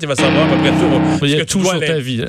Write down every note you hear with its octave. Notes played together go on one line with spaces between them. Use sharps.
F#2 D#3